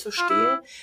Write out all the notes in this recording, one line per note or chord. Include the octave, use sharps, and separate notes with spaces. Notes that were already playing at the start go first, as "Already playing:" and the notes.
F4
E4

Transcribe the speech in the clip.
verstehe,